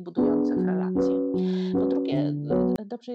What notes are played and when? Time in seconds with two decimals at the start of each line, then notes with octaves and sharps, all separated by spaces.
0.17 B3 D4 G#4
0.56 F#3
0.95 C#4 F#4 B4
1.34 F#3
1.73 C#4 F#4 B4
2.12 D3
2.50 F#3 B3 F#4 C#5